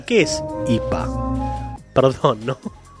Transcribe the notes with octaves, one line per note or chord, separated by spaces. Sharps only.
F#1 D2 D#4
B1 A#2 C5
C4
G#5